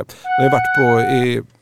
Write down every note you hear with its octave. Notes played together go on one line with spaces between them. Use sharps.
F#5